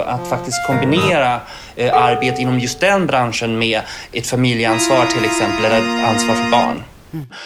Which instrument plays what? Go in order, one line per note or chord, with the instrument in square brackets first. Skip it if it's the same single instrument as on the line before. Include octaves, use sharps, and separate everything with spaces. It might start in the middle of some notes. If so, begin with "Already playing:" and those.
[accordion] F3
F5
[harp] G1 A#4
[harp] G#1 [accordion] B2 D#6 E6
[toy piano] G#4 A4 F#5
[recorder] E4 [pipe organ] F4 A#5 D#6
[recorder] A#3